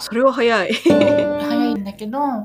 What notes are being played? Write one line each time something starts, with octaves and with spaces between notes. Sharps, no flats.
D4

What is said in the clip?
それは早い。早いんだけど